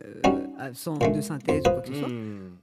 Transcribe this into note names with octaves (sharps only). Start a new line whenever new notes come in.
G3 C#4 D#4 F#4
A#2 G#3 A3
F2
F3 B4 D#6